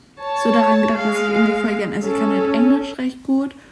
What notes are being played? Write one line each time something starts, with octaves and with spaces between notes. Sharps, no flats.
C#5 A5
G#3 F5
C#4 A4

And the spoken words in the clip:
so daran gedacht, dass ich irgendwie voll gern, also ich kann halt Englisch recht gut